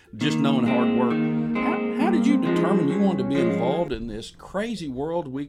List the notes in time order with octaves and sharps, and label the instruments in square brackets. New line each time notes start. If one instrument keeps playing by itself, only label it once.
[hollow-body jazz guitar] D#3 [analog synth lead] A#3
[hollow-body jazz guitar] G#3 C4
D#3
G#3 C4
[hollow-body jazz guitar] G2 [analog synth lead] A#3
[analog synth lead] C4
[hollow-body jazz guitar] F3 G#3
[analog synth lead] D#4
C#4
[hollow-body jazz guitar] G2 [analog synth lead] C#4
[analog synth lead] C#4
[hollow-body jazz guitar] F3 G#3
[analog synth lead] F4
G#4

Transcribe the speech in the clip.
just knowing hard work. How, how did you determine you wanted to be involved in this crazy world we